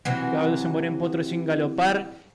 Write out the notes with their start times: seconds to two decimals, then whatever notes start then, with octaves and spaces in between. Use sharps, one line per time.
0.05 C3 E3 F#3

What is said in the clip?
caballos se mueren potros sin galopar.